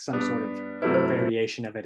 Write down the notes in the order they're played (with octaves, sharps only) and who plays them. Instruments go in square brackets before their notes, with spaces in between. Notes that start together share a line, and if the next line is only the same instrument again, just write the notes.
[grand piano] G3 B3 D4
[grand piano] C3 F#3 A3 E4 [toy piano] B4
[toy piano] C5
C5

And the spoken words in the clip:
some sort of variation of it.